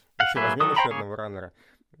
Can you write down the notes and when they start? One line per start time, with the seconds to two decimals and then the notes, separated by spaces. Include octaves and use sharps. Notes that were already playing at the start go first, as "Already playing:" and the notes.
0.20 F5 F#5
0.36 F#3 A#3 G#4 B4 E5
0.60 D#3 F#3 A4 D#6
0.76 C5 D#5 G5 A#5 B5
0.91 C#3 A#3 G#4 C#5